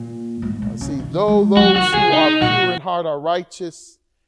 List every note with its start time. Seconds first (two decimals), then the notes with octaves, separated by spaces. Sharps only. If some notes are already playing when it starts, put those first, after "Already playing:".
Already playing: A#2
0.42 G#2
0.62 A#2
0.81 C#3
0.99 D#3
1.28 G#3
1.57 F#3 F#4
1.76 D#3 F#4
1.94 C#3 G#4
2.12 D#4
2.41 A#2 F#4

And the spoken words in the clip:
Uh, see, though those who are pure in heart are righteous,